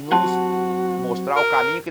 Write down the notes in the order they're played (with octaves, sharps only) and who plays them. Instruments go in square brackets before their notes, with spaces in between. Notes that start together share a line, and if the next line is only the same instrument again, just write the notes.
[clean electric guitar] F#3 C4 F#5 [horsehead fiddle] F#4 [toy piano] G4 A5 C6
[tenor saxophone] A#4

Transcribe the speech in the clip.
nos mostrar o caminho que